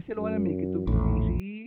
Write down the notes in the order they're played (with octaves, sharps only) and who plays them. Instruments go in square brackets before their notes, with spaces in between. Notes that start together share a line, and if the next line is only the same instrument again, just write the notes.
[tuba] F#2
[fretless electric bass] A#1 E2 [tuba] A2